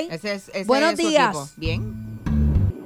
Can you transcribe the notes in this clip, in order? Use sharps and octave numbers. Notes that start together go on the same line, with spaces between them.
A2
D2
G2